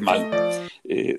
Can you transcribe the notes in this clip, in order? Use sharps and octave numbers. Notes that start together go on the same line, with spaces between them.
A3 D#5
F3 D5